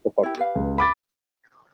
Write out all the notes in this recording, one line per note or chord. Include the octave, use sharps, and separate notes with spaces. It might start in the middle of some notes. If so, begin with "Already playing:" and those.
E4 G4
G4 B4 F5
C#2
B5 D6 A6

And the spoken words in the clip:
по факту.